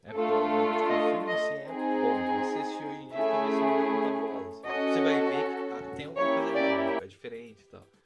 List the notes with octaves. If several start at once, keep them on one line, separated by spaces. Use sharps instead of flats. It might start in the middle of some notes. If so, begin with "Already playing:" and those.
A3 D4 F4 A4
D#5
D#5
C4 D#4 G#4
A3 C#4 E4 G#4 E5
C#4 F#4 A4 D#5
A#3 C#4 E4 G4 C#5
D5